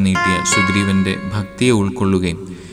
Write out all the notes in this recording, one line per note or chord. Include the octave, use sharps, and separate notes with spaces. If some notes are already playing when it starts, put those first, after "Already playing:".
F4
C#5